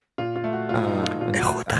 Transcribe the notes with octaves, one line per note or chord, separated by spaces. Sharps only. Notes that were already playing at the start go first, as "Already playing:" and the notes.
A#2 F4
F4
A3
F#4
A#2 F4
D#4
A3
F4
A#2 F4
F#4
A3